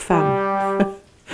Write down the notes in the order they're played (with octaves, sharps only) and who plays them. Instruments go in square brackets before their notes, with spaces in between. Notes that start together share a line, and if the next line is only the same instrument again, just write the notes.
[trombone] G3 [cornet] G4